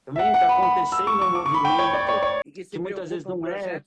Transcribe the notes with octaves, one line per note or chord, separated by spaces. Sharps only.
E5
F#5
F#5
B5
B5
E6
C#6
C#6
D6
C#6
B5
G5
C#5
D5
C#5
C#5